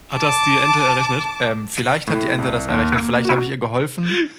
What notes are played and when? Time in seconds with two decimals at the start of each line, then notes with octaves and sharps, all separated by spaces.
0.16 A5 D6
2.07 A2
2.38 C2
2.68 D#2
2.98 A#3
3.25 F#4